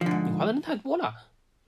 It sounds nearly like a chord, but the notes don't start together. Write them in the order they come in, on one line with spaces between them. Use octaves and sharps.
F3 D3 G#2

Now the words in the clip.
你滑的人太多了，